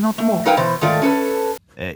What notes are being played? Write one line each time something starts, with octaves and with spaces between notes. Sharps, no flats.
A3
F#3 D#4 A#4 B4 F5 G5
B2 E3 C5
G#2 D#3 A3 F4 D5
C#4 A4 B4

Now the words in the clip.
não tomou. Eh,